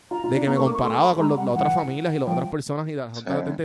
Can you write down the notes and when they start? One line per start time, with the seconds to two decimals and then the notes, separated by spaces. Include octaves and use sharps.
0.11 F4 A#5
0.24 F4
0.35 D4
0.47 B3 A#5
0.56 A3 C#6
0.65 A#3 D6
0.74 C#6
0.83 A3 C6
1.02 B5
1.19 G#3 A#5
1.37 G3 F#5
1.55 E3 F#5
2.27 F3 G5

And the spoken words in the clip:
de que me comparaba con las otras familias y las otras personas y la gente